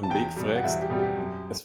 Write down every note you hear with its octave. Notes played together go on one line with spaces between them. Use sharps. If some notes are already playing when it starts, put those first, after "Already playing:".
A5
E2 G5
B2 G3
F#5
E2 E5
G4
B2 G3
G4
F#2